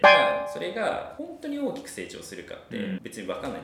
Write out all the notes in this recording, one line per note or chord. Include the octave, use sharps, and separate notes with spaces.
D5 G5 G#5 C6